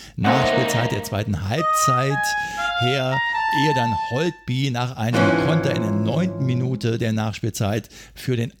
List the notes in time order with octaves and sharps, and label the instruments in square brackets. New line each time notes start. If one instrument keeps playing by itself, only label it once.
[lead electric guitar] C#2 D#4 [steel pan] A3 C4 F#5 [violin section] A#3
[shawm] D#5
G#5
F5
A#5
A5
[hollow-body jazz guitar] F2 G#2 E3 F3 C#4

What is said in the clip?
Nachspielzeit der zweiten Halbzeit her ehe dann Holtby nach einem Konter in der neunten Minute der Nachspielzeit für den